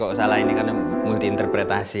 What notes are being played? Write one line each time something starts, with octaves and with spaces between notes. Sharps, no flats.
B3 D4
C4 E4
D4 F#4
C4 E4
D4 F#4
C4
B3 D4
C4 E4
E4 G4
F#4 A4